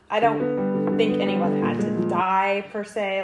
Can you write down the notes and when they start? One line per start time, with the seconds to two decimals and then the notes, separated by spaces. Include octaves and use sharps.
0.22 D3
0.40 B3
0.57 G3
0.75 D3
0.92 D3
1.09 B3
1.26 G3
1.44 D3
1.62 A#2
1.79 G#3
1.96 F3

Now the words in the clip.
I don't think anyone had to die per se.